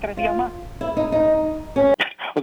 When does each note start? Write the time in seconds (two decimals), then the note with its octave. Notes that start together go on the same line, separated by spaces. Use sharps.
0.17 F4
0.81 E4
0.97 D#4
1.12 D#4
1.76 C#4